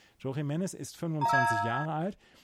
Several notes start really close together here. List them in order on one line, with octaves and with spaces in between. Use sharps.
A#5 F5 E6 G#6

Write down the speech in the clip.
Joe Jimenez ist 25 Jahre alt